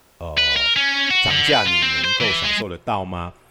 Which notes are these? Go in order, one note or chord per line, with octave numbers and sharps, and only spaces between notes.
B4
A#4
C#4
F#4
D3
B4
F4
C4
C5
E3
G#3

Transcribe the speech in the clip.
呃涨价，你能够享受得到吗？